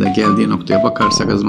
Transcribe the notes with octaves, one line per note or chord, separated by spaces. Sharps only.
F#5
F3 D6
E5
D1 C6